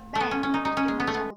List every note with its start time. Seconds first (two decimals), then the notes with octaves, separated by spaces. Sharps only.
0.15 A3
0.20 B3
0.31 C#4
0.43 C#4
0.54 D#4
0.65 D#4
0.77 C#4
0.88 G#3
1.00 B3
1.07 A3
1.14 B3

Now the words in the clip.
bene perché noi siamo